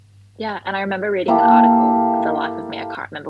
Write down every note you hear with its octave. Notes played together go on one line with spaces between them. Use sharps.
A#3 E4 G4 A4